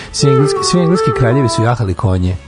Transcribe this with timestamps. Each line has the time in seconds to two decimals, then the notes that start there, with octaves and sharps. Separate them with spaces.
0.20 A4
0.39 G4
0.56 F#4
0.75 G4
0.94 A4
1.12 G4
1.31 E4